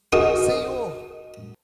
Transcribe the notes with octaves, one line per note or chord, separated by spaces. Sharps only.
D#4 F#4 G#4 A#4